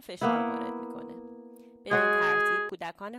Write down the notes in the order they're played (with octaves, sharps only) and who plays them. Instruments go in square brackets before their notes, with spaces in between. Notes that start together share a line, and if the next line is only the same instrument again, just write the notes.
[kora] A#3 B3 E4
[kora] G#3 F#4 C#5 [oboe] G#4